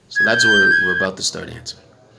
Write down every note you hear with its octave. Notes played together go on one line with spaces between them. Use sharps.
G#6
G6
G#6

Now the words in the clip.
So that's where we're, about to start answering.